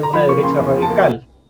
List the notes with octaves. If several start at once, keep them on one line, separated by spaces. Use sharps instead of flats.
A#5
F3 B5
A#3 C#6
C#3 C6
E2
F3
A5
A#3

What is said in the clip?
de una derecha radical,